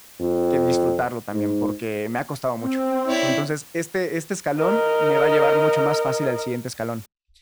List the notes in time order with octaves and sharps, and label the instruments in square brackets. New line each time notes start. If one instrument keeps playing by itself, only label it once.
[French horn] F2
G#2
[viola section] C4
[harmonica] E4 C#5 D5
[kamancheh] A#4 D#5